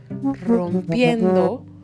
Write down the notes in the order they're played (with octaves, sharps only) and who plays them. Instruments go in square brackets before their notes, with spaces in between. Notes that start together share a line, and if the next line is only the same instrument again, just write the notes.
[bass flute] C#4
A#3
F#3
E3
E3
F#3